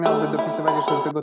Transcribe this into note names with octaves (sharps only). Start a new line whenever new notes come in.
A3
E4
B5
A4